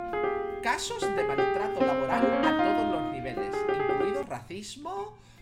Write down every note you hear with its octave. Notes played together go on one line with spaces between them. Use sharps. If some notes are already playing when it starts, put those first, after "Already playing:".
Already playing: F4
G#4
G4
G4
G#4
G#4
G4
C4
A#3
C4
C#4
D#4
F4
G4
G#4
G4
G#4
G4
G4